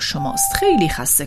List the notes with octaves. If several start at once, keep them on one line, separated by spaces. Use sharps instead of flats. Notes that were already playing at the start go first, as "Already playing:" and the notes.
G5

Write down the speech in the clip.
شماست خیلی خسته